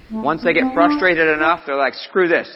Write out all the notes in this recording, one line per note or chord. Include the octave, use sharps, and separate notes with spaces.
A3
B3
C4
D4
E4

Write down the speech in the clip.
Once they get frustrated enough, they're like, screw this.